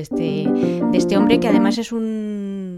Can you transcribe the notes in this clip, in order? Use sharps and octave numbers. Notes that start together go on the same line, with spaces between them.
B3 D4 G4
G3
B3 D4 G4
F3
A#3 D4
F3
A#3 D4
F3
A#3 D4